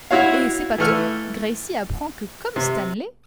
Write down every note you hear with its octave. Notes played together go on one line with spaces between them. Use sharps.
E4 F#4 C#5 F5
E3 A3 F6
C3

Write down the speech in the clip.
Et c'est pas tout. Gracie apprend que comme Stanley,